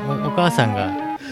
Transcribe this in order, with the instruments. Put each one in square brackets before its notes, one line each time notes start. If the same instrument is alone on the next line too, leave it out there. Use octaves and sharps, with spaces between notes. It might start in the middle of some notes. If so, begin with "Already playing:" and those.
Already playing: [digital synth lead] G#3
[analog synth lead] D6
B5
[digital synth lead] A#3 [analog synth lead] A#5
[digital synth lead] B3 [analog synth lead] G#5
[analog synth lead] F#5
[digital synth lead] D4 [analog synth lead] G#5
[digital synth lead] D#4 [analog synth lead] G#5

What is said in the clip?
おお母さんが